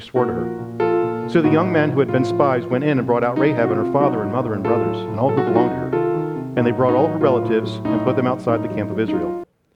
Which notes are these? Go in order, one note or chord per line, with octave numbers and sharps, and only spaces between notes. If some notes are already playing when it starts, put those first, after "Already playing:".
A#2 F#4 A#4
F3
A#2
F3 F4 A4
A#2
A#2
A2 D#4 F#4
F3
F3
A2 F4
F3
F3
F#3
C3
C3
F#3 D#4
C3
F#4
F4
C3
F#3 D#4 F#4
A2
A2
A2 F4 A4
F#3
A2
F#3 A4
F#4
F#3 F4
D#4 F#4
C3
D#3 F4 A4
D#3
C3
A2 D#4 F#4
A2
D#4 F#4
F#3
A2 F4
A2
F#3
A2 D#4
F#3
F#3
A2 D#4
F#3
F#3
D#4
F#3 F4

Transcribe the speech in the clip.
swore to her. So the young men who had been spies went in and brought out Rahab and her father and mother and brothers, and all who belonged to her. And they brought all her relatives and put them outside the camp of Israel.